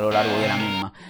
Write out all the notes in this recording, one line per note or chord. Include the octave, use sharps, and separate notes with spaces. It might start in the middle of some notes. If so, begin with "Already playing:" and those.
E2
C3
A#4